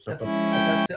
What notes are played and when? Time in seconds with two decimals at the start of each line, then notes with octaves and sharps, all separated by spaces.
0.21 F3 G#3 C#4 E4
0.51 G5